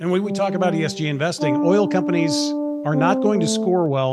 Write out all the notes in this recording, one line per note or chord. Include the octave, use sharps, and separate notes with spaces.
G3
D4
D4
C4
A3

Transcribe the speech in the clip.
And when we talk about ESG investing, oil companies are not going to score well